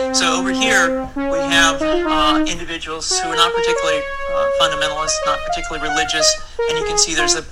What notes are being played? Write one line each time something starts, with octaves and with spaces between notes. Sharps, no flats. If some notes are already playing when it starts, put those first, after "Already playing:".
Already playing: C4
C#4
D#4
F4
D#4
F#4
A#4
A#4
C#5
C#5
D#5
C#5
D#5
F5
F5
F#5
F5
D#5
A#4
G#4
F4